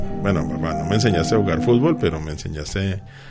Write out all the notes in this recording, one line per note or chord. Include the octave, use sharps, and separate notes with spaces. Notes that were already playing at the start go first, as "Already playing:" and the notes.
Already playing: G3 D#5
D#3
B3
D#3
G3 F5
D#3
B3 F5
D#3
B3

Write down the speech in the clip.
bueno, papá, no me enseñaste a jugar fútbol, pero me enseñaste